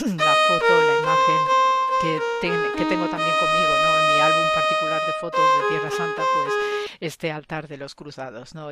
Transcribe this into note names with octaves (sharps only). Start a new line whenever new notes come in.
D#5
A#4
C5
C5
C5
A#4
G#4
D#4
D#5
C5
G#4
G#4
C5
G#4